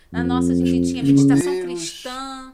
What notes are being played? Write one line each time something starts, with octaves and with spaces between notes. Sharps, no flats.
F2
C#3